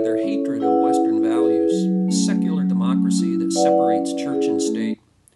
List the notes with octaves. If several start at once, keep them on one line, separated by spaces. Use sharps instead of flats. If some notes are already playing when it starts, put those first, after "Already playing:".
Already playing: E4 A4 C#5 E5
C#4
E4 G#4 B4 F#5
E4
G#4 B4
F#3
A3 C#4
F#3
A3 C#4
E4
B4 D5 F#5
C#4
E4 G#4
A3